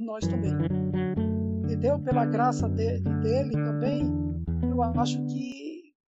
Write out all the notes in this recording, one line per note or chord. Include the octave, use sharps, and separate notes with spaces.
F#2 E3
D3
E3
D3 F#3
F#3
F#2 A3
D3
D3 B3
F#2
D3 A3
D3
A3
B3
E2 D4
E2
B3
D3 B3